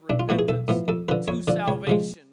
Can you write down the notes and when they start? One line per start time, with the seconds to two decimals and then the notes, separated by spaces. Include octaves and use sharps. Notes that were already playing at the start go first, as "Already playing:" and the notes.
0.10 B1 D4
0.20 F4
0.29 A2 F3 B3 F#4
0.39 G#4
0.49 B1 A4
0.68 A2 F3 B3
0.88 F2 A4
1.08 D3 F3 B4
1.28 F2 C#5
1.48 D3 F3 D5
1.68 C#2 C#5
1.87 C#3 F3 G#3